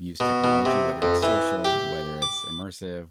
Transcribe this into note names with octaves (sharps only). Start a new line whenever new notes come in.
B2
B2
C3
F2
E3
G4
D6